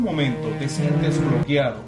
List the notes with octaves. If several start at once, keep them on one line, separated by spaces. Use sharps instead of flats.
D#3
D#3
D3 E3
D#3 F3